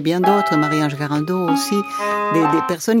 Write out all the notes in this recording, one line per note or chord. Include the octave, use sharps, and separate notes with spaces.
G4 E5 G#5
D#6
C#4
G#3
C4 F#5 A5